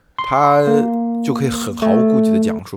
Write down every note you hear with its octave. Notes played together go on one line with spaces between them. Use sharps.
C6
A#3
A3